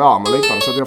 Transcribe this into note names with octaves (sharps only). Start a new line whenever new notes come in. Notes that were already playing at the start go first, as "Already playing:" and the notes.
G#4
A4
C#5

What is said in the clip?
i armen och liknande. Så jag